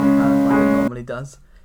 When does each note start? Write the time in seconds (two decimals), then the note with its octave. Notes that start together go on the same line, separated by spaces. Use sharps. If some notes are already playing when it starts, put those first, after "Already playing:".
Already playing: C#3 G#3 C#4 G#4
0.21 C#3
0.51 G#3 C#4 G#4